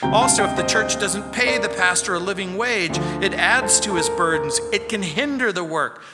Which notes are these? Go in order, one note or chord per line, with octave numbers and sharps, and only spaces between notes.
D2 C3 G3 G5 A#5
F5 A5
D#5 G5
C5 D#5
C5 D#5
A#4 D5
D2 D3 F3
A4 C5
A4
A#4
A#4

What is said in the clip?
Also, if the church doesn't pay the pastor a living wage, it adds to his burdens. It can hinder the work.